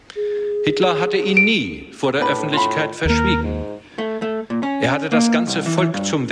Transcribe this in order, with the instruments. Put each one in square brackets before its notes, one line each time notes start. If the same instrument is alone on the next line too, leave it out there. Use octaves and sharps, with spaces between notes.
[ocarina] G#4
[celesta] D7
[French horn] A2 [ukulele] D4 B4 B5
[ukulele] F4 B5
[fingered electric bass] D#2 A#3 [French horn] A#4
[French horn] G#2
[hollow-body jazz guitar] A3
A3
A#2
C#4
A#3
C2
E3
E3
G2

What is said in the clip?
Hitler hatte ihn nie vor der Öffentlichkeit verschwiegen. Er hatte das ganze Volk zum